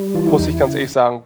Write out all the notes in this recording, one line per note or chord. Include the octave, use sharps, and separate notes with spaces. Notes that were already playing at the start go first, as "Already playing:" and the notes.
Already playing: G3
E3 F4
E4
E2 D#4
E4
C#3